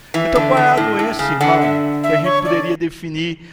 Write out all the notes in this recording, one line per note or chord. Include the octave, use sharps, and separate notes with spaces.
E3 E5
D3
D3
A2
A2
C#3
D3 F#5
E5
E5
C#5
D5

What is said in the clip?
Então, qual é a doença, irmão? Que a gente poderia definir.